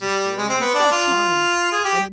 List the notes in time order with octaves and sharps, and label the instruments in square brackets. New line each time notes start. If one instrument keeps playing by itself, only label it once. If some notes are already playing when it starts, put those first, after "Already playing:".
Already playing: [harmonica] G3
G#3
C4
B3
D4
F4
G#4
G4